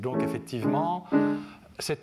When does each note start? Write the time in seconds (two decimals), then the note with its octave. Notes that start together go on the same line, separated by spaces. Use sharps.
0.12 E3 A3 C#4 G#4
0.62 D3 G#3 D4
1.12 D3 G#3 D4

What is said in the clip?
donc, effectivement, cette